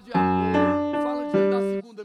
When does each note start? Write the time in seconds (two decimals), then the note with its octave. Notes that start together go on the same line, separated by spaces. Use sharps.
0.14 F#2
0.54 D4
0.93 D4
1.34 G3